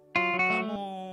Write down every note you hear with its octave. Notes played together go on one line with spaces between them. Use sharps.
F#3 F4
F#3
F#4
A3